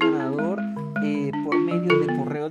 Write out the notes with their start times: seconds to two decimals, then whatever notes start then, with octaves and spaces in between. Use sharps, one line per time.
0.01 C4 E4 G#4
0.20 C4
0.39 G#3
0.58 G#3
0.76 D3
0.96 G#3
1.15 D3
1.33 D4
1.52 D4 F4
1.71 F3
1.90 D3 F4 A4
2.09 B3